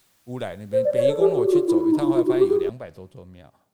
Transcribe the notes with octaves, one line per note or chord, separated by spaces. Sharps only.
C5
D5
C#5
A4
G4
F#4
F4
E4
E4
D#4
E4
F4
F#4
G4
G#4